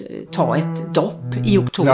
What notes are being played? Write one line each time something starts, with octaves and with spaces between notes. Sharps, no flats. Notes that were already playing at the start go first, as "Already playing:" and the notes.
E3
B2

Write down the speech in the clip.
eh, ta ett dopp i oktober.